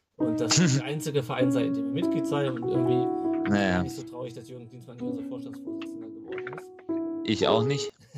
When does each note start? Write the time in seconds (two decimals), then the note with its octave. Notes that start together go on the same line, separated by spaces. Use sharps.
0.20 D#4
1.41 C#4
2.02 E4
2.62 F#4
2.75 E4
2.86 F#4
3.24 E4
5.00 B3
5.07 C#4
5.67 E4
6.28 F#4
6.89 E4
7.42 A4
7.49 G#4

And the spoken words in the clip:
und dass der einzige Verein sei, in dem er Mitglied sei und irgendwie naja. nicht so traurig, dass Jürgen Dienstmann nicht unser Vorstandsvorsitzender geworden ist. Ich auch nicht.